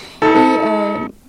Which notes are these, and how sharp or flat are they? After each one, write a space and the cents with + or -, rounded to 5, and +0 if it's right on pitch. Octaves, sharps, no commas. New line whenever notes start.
D#4 +45 A4 +5